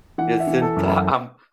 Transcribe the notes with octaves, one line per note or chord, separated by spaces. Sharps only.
E3 F#5
E5
E3
A4
F#2
E4